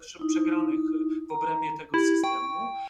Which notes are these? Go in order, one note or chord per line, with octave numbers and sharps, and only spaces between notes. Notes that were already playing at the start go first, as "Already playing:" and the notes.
D#4 E4
A#5
E4 G4
G5 C#6